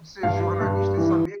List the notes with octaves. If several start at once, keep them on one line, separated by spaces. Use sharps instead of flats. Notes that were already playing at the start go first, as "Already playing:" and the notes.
G2 F5
G2
E3